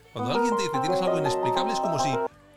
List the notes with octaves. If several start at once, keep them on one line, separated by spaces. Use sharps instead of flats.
B3
A#4
C6
C4
F#3
D#5
A5
A#5
C4
E5
C4
A#4